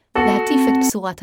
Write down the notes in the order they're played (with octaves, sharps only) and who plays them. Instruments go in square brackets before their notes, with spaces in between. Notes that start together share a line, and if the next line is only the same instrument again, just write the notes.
[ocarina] B3 [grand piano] F#4 A4
[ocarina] C4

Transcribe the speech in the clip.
להטיף את בשורת